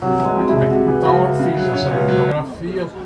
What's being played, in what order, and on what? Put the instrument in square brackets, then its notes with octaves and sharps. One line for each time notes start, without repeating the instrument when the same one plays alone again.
[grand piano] C3 [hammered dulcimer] F#3
[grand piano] E3
[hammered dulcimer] G#3
[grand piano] C4
[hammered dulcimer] E4
[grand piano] C2
[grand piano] C3 [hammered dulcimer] F#4
[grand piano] E3
[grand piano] C#2 [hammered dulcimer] F#4
[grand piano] C#2
[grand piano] C#3 [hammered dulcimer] F#4
[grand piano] F#3
C#4
C#2
F#3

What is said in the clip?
Muito bem, então eu fiz essa bibliografia